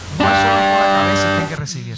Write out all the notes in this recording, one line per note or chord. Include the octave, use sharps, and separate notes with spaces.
D4 G4